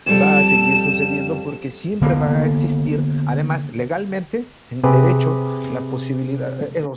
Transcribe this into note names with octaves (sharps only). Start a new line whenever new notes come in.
F2 G3 A4 E7
D3 A#3 B3
C3 G4 G#4 B4